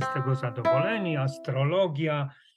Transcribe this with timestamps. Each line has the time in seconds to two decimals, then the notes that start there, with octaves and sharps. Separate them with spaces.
0.01 C4
0.65 E4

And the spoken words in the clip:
z tego zadowoleni. Astrologia,